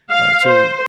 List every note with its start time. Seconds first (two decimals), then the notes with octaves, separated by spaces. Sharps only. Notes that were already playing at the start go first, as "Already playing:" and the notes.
0.11 F5
0.45 C5